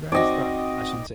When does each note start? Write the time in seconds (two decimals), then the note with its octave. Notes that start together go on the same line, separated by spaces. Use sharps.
0.12 C4 D#4 F#4 D5 D#5 G5 A#6